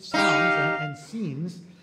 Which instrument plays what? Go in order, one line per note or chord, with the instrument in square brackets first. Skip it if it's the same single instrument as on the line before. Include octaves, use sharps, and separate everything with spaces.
[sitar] D#4 G4 [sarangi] F5